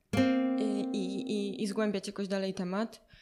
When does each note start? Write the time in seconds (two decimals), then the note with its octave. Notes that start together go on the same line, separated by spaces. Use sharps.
0.13 A#3 C4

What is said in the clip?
i, i, i, i zgłębiać jakoś dalej temat.